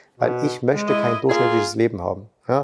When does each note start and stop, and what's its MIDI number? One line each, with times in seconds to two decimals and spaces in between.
0.20 0.53 47
0.72 1.13 56
0.88 1.20 64
0.88 1.20 75
1.29 1.63 58
1.29 1.71 65
1.29 1.63 68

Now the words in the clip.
weil ich möchte kein durchschnittliches Leben haben.